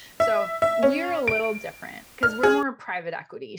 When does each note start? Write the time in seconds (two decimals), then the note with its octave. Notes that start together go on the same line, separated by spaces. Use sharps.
0.20 E5
0.62 E5
0.83 C#4
1.28 D7
2.23 F6
2.43 G#4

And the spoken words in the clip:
So we're a little different because we're more private equity.